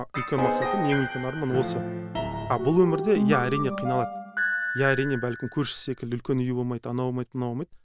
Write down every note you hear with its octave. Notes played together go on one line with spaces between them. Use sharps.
D#6 E6 A6 C7 C#7
B3 D#4 G#4 C5 G#5
G5 A5 D#6 A#6
F#6 G6 C7 D7 G7
A2 F3
D1 E5 A#5 G7
F#4
G4
G#3
D6
G3
F5
F#6 G#6 A6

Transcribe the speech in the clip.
үлкен мақсатым ең үлкен арман осы. А бұл өмірде иә әрине қиналады. Иә әрине бәлкім көршісі секілді үлкен үйі болмайды анау болмайды мынау болмайды.